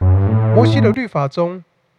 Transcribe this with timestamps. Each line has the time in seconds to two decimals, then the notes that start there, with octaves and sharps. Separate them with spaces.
0.01 F#2
0.14 G2
0.27 A2
0.73 A2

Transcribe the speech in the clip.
摩西的律法中